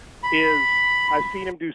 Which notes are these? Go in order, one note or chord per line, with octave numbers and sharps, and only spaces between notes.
B5